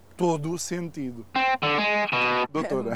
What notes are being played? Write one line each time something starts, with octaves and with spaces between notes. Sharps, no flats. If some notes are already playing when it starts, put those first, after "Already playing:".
C4
D3
G#3
B2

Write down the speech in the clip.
todo o sentido. Doutora.